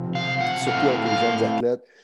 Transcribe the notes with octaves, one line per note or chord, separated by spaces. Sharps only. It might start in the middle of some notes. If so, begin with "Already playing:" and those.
Already playing: C3 F3 C4
F5
F#5
A2 A3 C4 F5
F5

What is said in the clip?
surtout avec les jeunes athlètes,